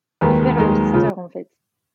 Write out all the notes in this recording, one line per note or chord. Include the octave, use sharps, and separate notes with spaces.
D#2 D#3 G#3 B4
D#2 D#3 G#3
C#3 F4